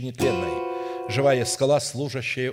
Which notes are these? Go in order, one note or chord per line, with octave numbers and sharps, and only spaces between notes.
F4 F#4 B4 C5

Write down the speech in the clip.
нетленной, живая скала, служащая